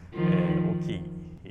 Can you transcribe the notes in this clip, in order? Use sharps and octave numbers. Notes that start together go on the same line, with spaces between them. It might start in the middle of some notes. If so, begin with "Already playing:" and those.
D#3 F3